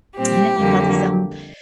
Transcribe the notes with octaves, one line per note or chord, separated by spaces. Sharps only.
A#2 G3 C4 G4
F2 D3 G3 A#3